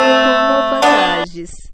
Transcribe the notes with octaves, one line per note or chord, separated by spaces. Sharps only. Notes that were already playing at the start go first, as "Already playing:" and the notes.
Already playing: A3 C4
B3 D4